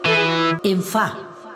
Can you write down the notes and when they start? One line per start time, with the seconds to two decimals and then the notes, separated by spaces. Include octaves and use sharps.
0.06 E3 A4
0.16 G#4
0.26 F#4
0.36 E4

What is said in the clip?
En Fa,